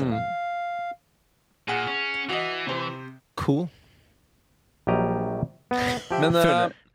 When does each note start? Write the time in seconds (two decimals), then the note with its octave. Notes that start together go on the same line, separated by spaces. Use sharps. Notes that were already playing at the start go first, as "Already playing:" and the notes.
0.11 F5
1.68 A#2 G#4 F#5
1.88 C#4
2.29 E3 F#4 D#5
2.67 C3 C5
4.87 A#1 F#3 G3 G4 D#5 A#5
5.71 B3
6.11 F3 G4 E5